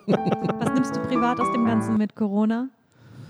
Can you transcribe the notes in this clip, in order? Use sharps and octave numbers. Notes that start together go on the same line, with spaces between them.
A3 G5
A3
C#4
E3
E4 D6
G3 C#6
A2